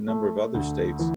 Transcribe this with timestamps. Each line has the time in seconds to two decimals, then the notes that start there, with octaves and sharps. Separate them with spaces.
0.08 A3
0.54 D2
0.99 E3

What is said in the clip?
number of other states.